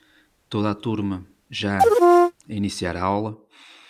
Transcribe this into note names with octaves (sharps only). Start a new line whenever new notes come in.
G5
A#4
G#4
B4
F4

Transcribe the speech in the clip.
toda a turma já a iniciar a aula,